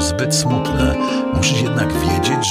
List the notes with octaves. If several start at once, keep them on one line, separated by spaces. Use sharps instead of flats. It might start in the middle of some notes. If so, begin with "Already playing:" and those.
Already playing: D4
D#3
G#3 C4
D4
G#3 C4
C4
A#3 C4
D#3
D#3 D4
D#4
G3 F4
G4
A#3 G#4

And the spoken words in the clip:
zbyt smutne. Musisz jednak wiedzieć,